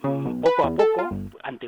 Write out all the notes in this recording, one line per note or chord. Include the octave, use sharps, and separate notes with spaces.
C#3
B1
B4
E2
A4
F4
G1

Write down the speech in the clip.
mm, poco a poco, ante